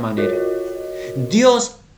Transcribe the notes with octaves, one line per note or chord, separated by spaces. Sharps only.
F4 F#4 A#4 C#5 D#5